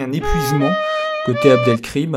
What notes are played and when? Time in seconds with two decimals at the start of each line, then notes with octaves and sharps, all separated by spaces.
0.22 G#4
0.62 D#5
1.34 D5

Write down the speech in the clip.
un épuisement côté Abdelkrim,